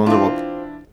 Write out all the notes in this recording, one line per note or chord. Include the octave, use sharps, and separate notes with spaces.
E3 C4 D4 E4 F4